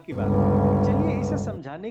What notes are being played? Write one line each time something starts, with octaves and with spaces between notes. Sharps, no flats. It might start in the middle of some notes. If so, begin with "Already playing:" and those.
G1 C#2